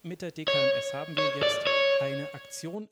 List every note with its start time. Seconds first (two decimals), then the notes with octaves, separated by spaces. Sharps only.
0.48 C#5
1.18 C#5
1.43 D5
1.67 C#5